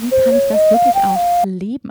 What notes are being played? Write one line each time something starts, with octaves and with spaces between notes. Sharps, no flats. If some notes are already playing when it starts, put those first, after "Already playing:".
C5
C#5
D#5
F5
G5
F5